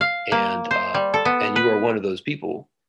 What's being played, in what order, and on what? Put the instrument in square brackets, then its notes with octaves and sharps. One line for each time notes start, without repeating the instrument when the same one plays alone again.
[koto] F5
A#3
C5
G3
A4
B3
B4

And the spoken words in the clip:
and uh, and you are one of those people,